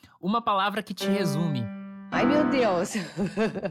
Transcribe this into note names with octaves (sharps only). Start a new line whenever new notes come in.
G3
D2 G2 C3 B3 E4